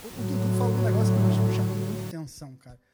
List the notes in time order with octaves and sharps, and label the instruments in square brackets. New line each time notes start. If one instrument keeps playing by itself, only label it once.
[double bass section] A2 D3 F#3